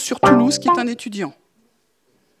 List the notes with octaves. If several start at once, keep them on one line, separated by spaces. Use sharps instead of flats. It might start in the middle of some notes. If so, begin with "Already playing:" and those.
C2 C3 G3 D4 G4
F4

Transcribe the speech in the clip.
sur Toulouse qui est un étudiant.